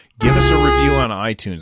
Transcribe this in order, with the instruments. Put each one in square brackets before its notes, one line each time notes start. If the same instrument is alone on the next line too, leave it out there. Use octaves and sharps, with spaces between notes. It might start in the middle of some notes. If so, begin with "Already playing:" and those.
[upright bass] C2 F4 [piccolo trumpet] G#4